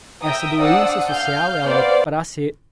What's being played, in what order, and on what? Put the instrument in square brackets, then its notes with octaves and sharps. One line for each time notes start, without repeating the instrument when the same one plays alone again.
[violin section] E5 G5 A#5 D#6
D4 C5 D5 F#5 D#6 E6
F5 F6 G6
B3 C5 D5 F5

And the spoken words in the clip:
essa doença social, ela para ser